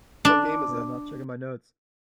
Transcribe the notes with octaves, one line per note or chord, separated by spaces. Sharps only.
D4